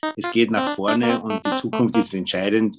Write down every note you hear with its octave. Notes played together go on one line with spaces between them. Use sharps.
D#4
F4
C4
D4
D4
A#3
C4
A3
D4
C4
A3
A#3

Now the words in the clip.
Es geht nach vorne und die Zukunft ist entscheidend.